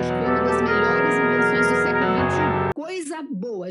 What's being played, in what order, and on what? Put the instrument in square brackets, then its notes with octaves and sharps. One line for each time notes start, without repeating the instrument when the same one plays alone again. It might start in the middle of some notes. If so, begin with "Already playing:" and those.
Already playing: [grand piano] E2 B2 B3
F#3
[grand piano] E2 [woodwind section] G4 A4
[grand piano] B3
[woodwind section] G4 A4
[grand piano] B2
[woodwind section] G#4 A#4
[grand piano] F#3
E2
B3
B2
F#3
E2
B3
B2
[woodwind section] A#4
[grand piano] F#3 [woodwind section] A4
[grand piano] F#1 [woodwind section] F#4 G#4
[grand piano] F#3
[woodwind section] A#4
G4 A4